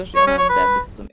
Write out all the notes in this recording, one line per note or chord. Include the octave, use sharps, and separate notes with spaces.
C#5
C#4
C#5
B4